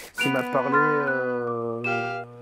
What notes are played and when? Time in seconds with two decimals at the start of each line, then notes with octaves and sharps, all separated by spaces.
0.18 B3 B4 F#6 D7 F7
0.72 C6 F6 A6
1.07 F#6
1.47 D6
1.84 G4 F5 E7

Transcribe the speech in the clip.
il m'a parlé euh,